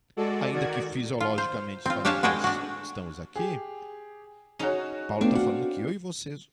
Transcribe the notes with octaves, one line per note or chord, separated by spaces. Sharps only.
G#3 F#4 A4 D5
D#3 F#4 D5 G#6
F4
C5
C4 F4
D4 G4 C#5 F5 G#5 A5
G#3 F#4 G#4 A4 D5 G5
D4 F#4
G4 G#4
C#4 D#4 F#4 G#4
A3 B3 C4 D4 F4
F#4 F#5